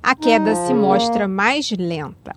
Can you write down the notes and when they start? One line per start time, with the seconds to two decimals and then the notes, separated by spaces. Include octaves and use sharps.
0.21 D#4
0.43 F3
0.65 C#3
0.87 A#3